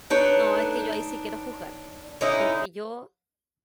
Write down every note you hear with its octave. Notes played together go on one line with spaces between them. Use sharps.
D4 D#4 B4 C#5
D3 C#4 D#4 E4